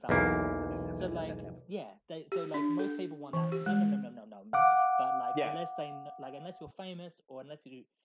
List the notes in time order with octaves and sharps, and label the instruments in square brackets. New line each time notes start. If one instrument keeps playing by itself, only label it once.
[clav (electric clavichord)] B1 E2 A#3
[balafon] G4
D4
A4
E3
G4
G#3
[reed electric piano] F5 F#5 D6